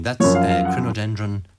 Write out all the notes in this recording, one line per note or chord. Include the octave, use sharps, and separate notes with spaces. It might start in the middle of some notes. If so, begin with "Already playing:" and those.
F#2 F3 C#5
F5
F5
F#5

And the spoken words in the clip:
That's uh, Crinodendron